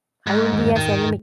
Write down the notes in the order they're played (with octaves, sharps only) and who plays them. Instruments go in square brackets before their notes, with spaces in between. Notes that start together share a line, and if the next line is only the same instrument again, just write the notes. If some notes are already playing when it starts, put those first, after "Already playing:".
[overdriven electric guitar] G#2
[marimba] E2 G2 D#3
[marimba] G#2 G5 [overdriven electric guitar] D#3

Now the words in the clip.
Algún día si alguien me